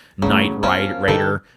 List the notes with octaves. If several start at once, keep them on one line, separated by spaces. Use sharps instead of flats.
E2 C#3 F#3 A3
F3 A#3 B3 C#4
D3 D#3 G4 A4 B4